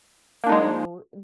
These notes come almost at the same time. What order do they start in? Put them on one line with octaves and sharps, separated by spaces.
A#3 D4 D#4 G#3